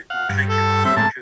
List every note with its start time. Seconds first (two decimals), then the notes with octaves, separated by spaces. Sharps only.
0.10 F5 F#5
0.29 G2
0.49 A4
0.85 G3 C4 E5
0.97 A2 G#3 A#3 A5